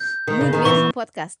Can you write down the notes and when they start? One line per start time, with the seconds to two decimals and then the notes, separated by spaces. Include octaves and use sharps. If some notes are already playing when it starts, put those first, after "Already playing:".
Already playing: G6
0.28 D#3
0.41 C#3
0.53 D#3
0.65 E3 C#6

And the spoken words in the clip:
Muito menos num podcast.